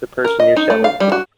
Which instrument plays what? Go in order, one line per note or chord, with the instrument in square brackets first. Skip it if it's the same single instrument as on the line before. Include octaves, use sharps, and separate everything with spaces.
[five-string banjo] A#4
D#5
D#4
A3
F5
G3
F#4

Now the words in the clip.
the person you're selling to,